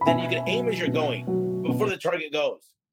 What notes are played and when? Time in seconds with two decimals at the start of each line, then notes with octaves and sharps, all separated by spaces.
0.01 B5
0.06 B2 E5 G#5
0.46 F#3
0.87 B2
1.27 F#3
1.68 B2